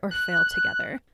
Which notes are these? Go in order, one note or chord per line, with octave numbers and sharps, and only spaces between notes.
F#6